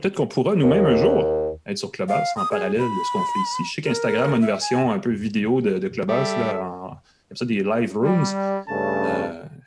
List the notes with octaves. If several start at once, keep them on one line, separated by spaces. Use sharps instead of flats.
D#2
F5
D#6
G#4
B5
A#4
E5
G#5
G3 A4 E5
G3
G2 C#3 A3 C#4 A5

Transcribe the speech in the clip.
Peut-être qu'on pourra nous-mêmes un jour être sur Clubhouse en parallèle de ce qu'on fait ici. Je sais qu'Instagram a une version un peu vidéo de, de Clubhouse, là, en, comme ça, des live rooms. Euh,